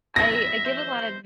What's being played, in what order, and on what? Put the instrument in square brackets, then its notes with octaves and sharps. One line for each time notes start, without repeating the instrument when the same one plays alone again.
[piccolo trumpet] E5 [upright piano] A#6
[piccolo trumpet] C5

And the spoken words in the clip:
I, I give a lot of